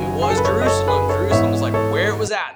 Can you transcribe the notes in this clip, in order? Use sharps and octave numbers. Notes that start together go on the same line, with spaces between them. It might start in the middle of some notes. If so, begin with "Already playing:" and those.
Already playing: F#1 F#2 D#3 F#3 G#5
G#4
A4
B4
A4 C#5
D#5
A4 C#5
G#4 B4
A4 C#5
G#2 E3 B3 C#5 E5
A4 C#5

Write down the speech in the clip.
It was Jerusalem. Jerusalem was like where it was at.